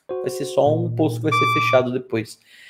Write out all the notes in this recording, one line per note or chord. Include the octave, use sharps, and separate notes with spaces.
F#4 C5
A#2
D6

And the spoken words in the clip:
Vai ser só um poço que vai ser fechado depois.